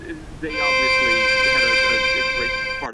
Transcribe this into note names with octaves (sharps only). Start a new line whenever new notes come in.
C5 D7